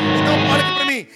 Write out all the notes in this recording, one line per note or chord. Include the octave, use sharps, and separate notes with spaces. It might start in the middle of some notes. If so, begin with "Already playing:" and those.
Already playing: G#2 D#3 F#3
F#4
G#4
F#4